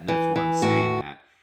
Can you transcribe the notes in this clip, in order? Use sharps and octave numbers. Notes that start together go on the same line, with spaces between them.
E3
E3
A2 F#4